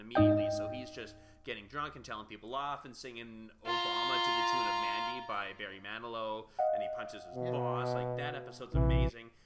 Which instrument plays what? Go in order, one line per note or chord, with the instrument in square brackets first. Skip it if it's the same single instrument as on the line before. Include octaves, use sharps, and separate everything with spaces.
[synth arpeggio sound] G#2 D#4 D#5 G5
[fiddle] F4 A#5
[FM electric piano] D#5 F5 F#5
[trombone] B2
[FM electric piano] A#1 C3 [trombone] E3